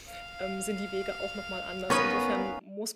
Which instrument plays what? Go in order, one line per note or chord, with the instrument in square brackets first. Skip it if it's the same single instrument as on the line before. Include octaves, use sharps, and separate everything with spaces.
[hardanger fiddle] F5
[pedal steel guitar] B3 A#4 C#6 [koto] C#4 D#4 B4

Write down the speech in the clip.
ähm, sind die Wege auch nochmal anders. Insofern muss